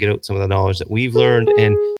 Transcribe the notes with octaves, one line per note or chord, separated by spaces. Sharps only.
A4
G#4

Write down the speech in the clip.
get out some of the knowledge that we've learned and